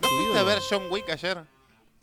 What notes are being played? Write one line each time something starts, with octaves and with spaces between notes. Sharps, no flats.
C5